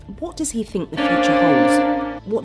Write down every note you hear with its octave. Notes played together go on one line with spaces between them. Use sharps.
A#3 C#4 D4 C5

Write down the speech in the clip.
what does he think the future holds? What